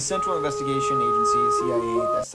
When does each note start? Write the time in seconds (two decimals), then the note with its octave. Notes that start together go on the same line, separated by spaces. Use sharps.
0.08 G#4
1.59 F4
1.77 F4
1.97 D#5